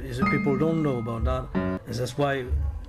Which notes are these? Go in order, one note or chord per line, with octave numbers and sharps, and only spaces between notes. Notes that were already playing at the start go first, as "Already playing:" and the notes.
G3 A3 D#6 C7
F#2